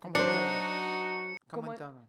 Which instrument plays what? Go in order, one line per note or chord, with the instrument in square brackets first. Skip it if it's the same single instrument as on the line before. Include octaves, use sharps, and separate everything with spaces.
[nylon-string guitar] F#3 C5 [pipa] D4 [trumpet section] D#4 F#4 [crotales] C#7